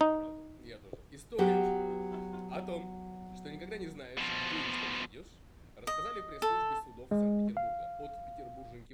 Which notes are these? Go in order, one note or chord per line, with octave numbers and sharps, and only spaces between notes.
D#4
F#3 B3 F#4 G4
B2 F3
D#5
A4
G#3
F5